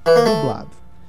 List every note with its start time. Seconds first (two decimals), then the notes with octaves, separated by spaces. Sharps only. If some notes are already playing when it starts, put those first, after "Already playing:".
0.06 E3
0.16 A#3
0.26 A3